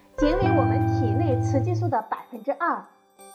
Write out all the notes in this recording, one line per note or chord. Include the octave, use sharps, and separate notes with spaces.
D1 B4 C5
F#2 A2 E4 G5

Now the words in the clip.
仅为我们体内雌激素的百分之二。